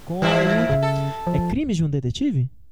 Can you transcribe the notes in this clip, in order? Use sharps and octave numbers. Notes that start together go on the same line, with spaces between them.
G#2 E3 F3 E4
C#3
A4
F3